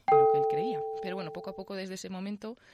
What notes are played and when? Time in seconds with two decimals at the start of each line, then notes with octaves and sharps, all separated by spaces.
0.08 A4 G5